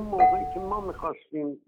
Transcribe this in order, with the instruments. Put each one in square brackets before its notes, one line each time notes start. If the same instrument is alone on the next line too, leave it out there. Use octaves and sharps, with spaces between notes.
[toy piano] A4 F#5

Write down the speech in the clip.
موقعی که ما می‌خواستیم